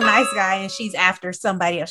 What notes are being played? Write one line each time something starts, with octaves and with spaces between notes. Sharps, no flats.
C#5 D#6 E6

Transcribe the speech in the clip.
nice guy and she's after somebody else.